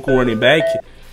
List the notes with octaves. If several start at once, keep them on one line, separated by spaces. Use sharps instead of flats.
C5
A4
C5
E5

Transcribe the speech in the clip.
com running back,